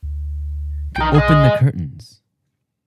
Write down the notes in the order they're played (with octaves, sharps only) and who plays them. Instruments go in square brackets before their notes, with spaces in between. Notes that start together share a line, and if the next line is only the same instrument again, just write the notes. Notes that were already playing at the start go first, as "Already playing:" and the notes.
[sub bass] D2
[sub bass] B1 [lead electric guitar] D#4 G5
[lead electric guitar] G#4 D#5